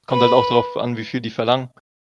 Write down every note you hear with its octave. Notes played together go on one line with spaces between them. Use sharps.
B4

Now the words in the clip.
Kommt halt auch darauf an, wie viel die verlangen.